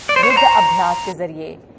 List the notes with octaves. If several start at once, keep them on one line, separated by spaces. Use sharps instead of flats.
D5
C5
C#5
C5
A#5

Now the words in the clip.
युद्ध अभ्यास के ज़रिए